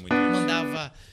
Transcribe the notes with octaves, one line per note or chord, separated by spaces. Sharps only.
B3 D4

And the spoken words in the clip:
Muito isso. Mandava